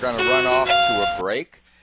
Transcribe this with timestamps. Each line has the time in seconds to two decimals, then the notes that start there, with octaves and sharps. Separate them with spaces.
0.18 F#4
0.66 F5